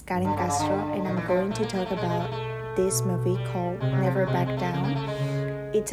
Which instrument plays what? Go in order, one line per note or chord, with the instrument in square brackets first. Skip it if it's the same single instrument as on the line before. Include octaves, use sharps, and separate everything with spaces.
[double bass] G2
[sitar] D3
C#3
C#3
D3
[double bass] A#2 [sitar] D#3
[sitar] E3
F3
[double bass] A#2 [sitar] A3
[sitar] A#3
A#3
A3
[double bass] B2 [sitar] G#3
[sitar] G#3
A3
A3
[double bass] B2
[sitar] G3
[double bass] C3 [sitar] G#3
[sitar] F#3
F3
F#3
[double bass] C3 [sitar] G#3
[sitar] G#3
A3
[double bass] C#3 [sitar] A#3
[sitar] A#3
A3
G#3
[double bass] C#3